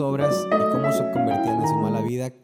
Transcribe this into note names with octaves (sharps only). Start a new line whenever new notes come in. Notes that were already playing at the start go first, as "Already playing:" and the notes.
Already playing: C#4
F#3
D5
F#3
A3 D#5
C#4
E5
F#3
C#4 F5
G5
E4
G#5
D#3
A#5
G#3